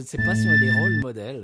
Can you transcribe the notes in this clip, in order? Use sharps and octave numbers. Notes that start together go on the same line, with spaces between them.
A2 A6